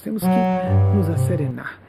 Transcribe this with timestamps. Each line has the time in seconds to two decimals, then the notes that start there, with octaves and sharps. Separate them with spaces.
0.23 F#3
0.67 G2
1.17 C3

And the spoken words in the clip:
Temos que nos asserenar.